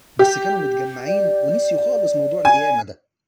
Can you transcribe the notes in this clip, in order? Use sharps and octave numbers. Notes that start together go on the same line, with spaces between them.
G4
D5
G#5